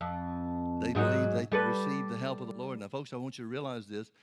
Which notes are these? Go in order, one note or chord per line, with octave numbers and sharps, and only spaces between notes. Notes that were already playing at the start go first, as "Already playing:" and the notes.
F2
G#2 F#3 D#4
G3 A4 B4